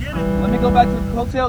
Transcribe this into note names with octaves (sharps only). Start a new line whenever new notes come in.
E3 G3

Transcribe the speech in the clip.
get it, let me go back to the hotel